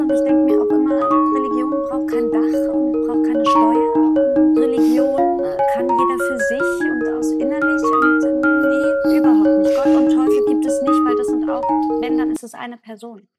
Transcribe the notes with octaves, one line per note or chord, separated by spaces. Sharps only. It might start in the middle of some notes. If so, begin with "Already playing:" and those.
Already playing: D#4
C#5
D#4
G#4
D#4
C#5
D#6
D#4 C#6
G#4
D#4
C#5
D#4
A#4
D#4
C#5
D#4
A#4
D#4
C#5
C#6
D#4 A#5
A#4
D#4
C#5
D#4
A#4
D#4
C#5
F4 F5
C#5
C#5 G#5
F4
A#5
F4 C#6
C#5 F6
C#5 G#6
F4 F6
D#4 G#6
A#4
D#4
C#5
D#4 F6
A#4 C#6
D#6
D#4 F6
C#5
D#4 F6
C#5
C#5
D#4
D#4
C#5
C#5
D#4
D#4
G#4
D#4
C#5
D#4 D#6
G#4
D#4
C#5
A#5
D#4 G#5
A#4
D#4